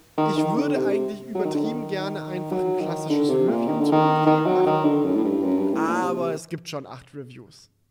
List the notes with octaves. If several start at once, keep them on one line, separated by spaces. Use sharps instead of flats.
D#3
D#3
D3
C3
F#3
D#3
D3
D#3
F#3
D#3
D3
C3
A#2
D#3
D3
D#3
D#3
F#3
D#3
D3
F#2
A2
G2
F#2
G2
A2
A#2
C3
C3